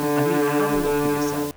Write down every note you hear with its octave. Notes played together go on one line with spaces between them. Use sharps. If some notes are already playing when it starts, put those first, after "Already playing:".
Already playing: D3
D3